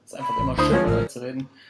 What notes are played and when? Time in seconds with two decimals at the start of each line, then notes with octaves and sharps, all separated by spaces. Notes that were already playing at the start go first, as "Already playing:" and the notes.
0.21 B5
0.39 A1
0.57 D2 D4 E4 C5 D#6
0.71 F3 G#3 C#5
0.87 A1 A2 E3 A#4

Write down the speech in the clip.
ist einfach immer schön, mit euch zu reden.